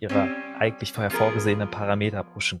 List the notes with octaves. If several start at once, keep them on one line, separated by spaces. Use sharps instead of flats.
G3 C4 C#4
F3 B3 F4 G#4 A#4